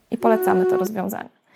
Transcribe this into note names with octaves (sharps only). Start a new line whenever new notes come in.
F#4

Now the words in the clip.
I polecamy to rozwiązanie.